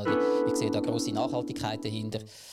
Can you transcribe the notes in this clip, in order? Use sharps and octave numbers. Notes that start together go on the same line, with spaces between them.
B3 C#4 D4 E4 A4 B4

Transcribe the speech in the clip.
oder ich sehe da große Nachhaltigkeit dahinter, mhm.